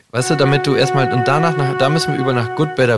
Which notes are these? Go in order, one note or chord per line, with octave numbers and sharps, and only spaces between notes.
F#4 F#5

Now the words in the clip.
Weißt du, damit du erstmal, und danach, nach, da müssen wir über nach Good, Better,